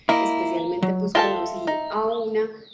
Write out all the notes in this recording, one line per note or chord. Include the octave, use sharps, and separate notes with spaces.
A#3 E4 D#5
F#3
F4 A4 D#5 E5 G5 A5
D#4